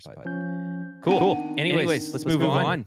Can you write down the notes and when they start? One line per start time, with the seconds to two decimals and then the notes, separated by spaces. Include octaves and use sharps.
0.25 F3 C#4 G6
1.07 D#3 B3 C4 D4 F#5
2.40 C#3 F#3 A#4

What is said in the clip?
But cool, cool. Anyways, let's, move, on.